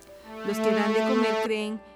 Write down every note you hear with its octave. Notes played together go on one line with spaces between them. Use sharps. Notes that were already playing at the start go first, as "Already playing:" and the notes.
A3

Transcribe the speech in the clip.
Los que dan de comer creen